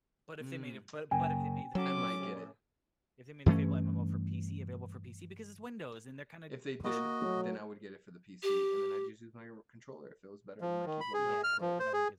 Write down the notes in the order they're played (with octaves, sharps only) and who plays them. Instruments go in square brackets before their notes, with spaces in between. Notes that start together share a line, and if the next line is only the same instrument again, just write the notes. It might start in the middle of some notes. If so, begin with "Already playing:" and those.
[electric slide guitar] F#2 C#3 A#3 [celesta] G5 G#5
[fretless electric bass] F#3 [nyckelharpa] C#4 D6 [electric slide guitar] A4
[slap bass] G2 E3 A3 C#4
[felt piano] A#3 [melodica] F#4 D#5
[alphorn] F#3 [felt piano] A3
[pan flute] G4
[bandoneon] F3
D#3
B5
G#4
F6
F3
C5
G#4